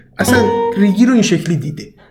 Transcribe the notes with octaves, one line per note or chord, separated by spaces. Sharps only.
C#4
B3
A#4